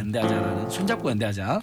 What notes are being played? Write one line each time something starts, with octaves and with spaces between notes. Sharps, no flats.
A1 A2 F3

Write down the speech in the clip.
연대하자라는 손잡고 연대하자.